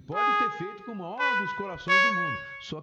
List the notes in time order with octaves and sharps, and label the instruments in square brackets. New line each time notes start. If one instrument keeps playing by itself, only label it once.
[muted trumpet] G#4
B4
C#5